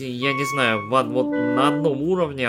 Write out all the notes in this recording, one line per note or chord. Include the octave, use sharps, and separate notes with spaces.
C#6
D4
B4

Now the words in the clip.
я не знаю, вот, на одном уровне